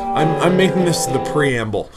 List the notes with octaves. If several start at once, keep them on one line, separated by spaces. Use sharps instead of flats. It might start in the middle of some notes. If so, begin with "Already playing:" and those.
Already playing: G3 A#3 G4
D3 F#3 B3 G#4
C3 D#3 G#3 B3 A#4
E3 G3 B3 A4
C3 E3 G#3 B3